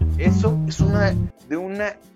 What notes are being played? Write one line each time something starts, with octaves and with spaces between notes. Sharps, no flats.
D#2
F#2 F#3 G#3
D#3
A#1 F#2 D#3 F#3
D1 G#2 F3